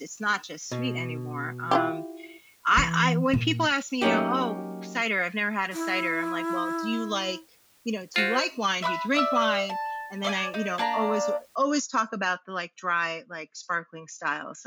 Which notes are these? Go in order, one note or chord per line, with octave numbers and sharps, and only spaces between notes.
B2
E4 F4 G4
E3
A#2
F#3 A#3 C#4 D#4 G4
E4
F4 F#4 C5
E5 B5 D6 F#6
D5 E5 E6
A5
D5 E5 G#5
D#4
A#3 D4 D5 A#5